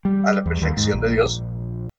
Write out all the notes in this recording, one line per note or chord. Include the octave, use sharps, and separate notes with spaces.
G3
E2
D#2
G#2
A#1